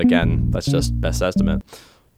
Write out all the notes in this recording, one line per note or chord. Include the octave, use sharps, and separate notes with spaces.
B3
D#1 A#1
C#3
A#1
D#1 G3